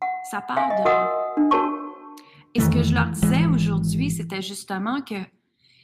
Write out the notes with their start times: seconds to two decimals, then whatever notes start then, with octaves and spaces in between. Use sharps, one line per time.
0.02 F#5
0.57 E5 F5 G#5
0.70 D#5
0.85 F#4 A#4 D#5 F#5 D#6
1.37 D4
1.51 F#4 A#4 C#5 A5 C#6
2.58 F2 D#3 E3 A3
3.22 G#1 E3 G#3